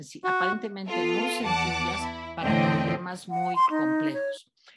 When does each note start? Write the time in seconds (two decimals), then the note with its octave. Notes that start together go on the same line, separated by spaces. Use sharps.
0.24 F#4
0.87 B3 F4 A4
1.42 E2 F#5 A5 D6
2.00 E4
2.42 E2 A2 D3 C4 D#5 G5
3.30 F#5
3.55 C6
3.71 D#4
4.13 C#5